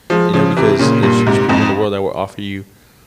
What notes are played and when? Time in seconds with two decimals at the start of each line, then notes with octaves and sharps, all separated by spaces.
0.10 F3 G#3
0.33 C#3 F3
0.57 C3 E3
0.79 A#2 C#3
1.03 G2 A#2
1.26 G#2 C3
1.49 F2 G#2